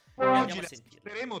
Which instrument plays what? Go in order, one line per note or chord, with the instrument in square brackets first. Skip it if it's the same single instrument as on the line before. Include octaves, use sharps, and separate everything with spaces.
[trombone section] C3 G3 C4